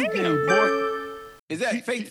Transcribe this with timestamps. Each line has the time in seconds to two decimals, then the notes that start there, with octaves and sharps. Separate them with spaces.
0.07 A4
0.48 C#4 D6 G6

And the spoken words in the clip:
you gave more. Is that Faith?